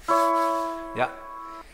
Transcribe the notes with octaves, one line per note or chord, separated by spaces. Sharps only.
E4 C#5